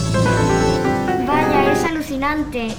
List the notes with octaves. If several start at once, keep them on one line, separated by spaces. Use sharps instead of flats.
F2 C5
B4
D3 G3 C4 A4
G4
F2 A4
D3 G3 C4 G4
C#2 F#4
B2 G3 C4 G4
G#4
C#2 G4
G#4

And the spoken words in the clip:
Vaya, es alucinante.